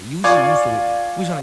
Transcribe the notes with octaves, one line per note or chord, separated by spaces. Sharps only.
F4 D5 G#5 C#6 D6